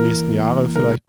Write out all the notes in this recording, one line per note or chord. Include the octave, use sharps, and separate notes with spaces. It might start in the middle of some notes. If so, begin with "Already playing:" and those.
Already playing: E3 A#3 E4 A#4
E3 A#3 E4
C#3 G#3 B3 D#4 G#4 A#4